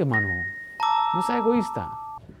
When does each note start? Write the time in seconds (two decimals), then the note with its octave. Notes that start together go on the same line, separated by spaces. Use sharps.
0.14 A#6
0.80 A5 A#5 D6 E6